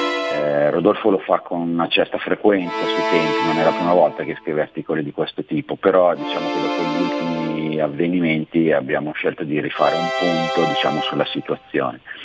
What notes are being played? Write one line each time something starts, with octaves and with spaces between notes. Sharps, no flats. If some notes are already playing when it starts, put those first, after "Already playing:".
Already playing: D4 F4 B4 E5
A3 E4 A4
D4 F4 A4 C5
G4 C5 E5 G5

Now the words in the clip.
eh, Rodolfo lo fa con una certa frequenza su tempi, non è la prima volta che scrive articoli di questo tipo, però diciamo che dopo gli ultimi avvenimenti abbiamo scelto di rifare un punto diciamo, sulla situazione.